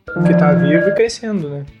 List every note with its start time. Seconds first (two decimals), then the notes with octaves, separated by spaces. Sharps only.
0.08 B4
0.16 D#3 F3
0.25 D5
0.41 B4
0.57 D5
0.74 D5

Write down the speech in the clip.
Que está vivo e crescendo, né?